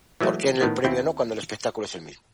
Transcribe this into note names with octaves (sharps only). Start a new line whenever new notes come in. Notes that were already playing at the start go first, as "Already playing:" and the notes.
E3 F#3 G#3 A3
A2 D#3 B3
D#2 C4 E4 G5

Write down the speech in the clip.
¿por qué en el premio no cuando el espectáculo es el mismo?